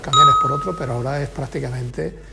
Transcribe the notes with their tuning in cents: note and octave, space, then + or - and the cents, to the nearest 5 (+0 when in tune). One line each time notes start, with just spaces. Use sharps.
D#6 +30